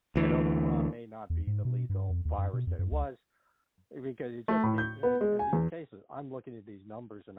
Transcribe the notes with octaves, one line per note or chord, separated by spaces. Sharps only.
D2 E3
E2
G#2
B2
G2
F2
D#2
F#2
B2
F2
F#2
C#2
A3
A2
G6
B3
G#3
G#5
E2